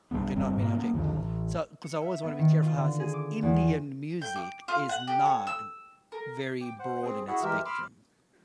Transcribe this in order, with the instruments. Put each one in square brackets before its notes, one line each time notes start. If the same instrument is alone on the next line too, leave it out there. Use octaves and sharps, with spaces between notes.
[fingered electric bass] B1 E2 G2 B3
F#1 G2 C4
G#2 B2 A#3
A#3 C#4
C2 F2 D3 D#3
A1
[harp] C#7
E5
B3
D#3
F4
D3
G#4
D6
E2
D#7
[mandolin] G5
D6
F4
F#5
G4
C#5
E6
A#4
[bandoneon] G5 D6
C5 F#5
C4 G#4
E4 F#4 G#4 E5 F#5
E3 G#3 G4 A#4 E5 E6
B5 C6 D6 E6 F6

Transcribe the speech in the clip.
Okay, not many. Okay. So, because I always want to be careful how it says, Indian music is not very broad in its spectrum.